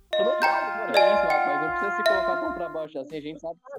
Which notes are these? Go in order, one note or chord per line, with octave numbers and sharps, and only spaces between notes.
F4 D#5
G5 A#5 G6
D5 D#5 G#5
F#5 G5
E5